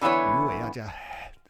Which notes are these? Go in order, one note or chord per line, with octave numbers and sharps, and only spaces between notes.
D3 E3 B3 E4 C#5